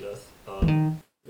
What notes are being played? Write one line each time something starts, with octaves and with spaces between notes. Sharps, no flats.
E3
D#3